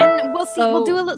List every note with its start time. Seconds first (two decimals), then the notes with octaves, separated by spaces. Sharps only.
0.01 E5